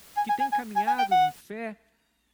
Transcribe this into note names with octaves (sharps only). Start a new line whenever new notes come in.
G#5
G#5
G#5
G#5
G#5
G#5
G5
F#5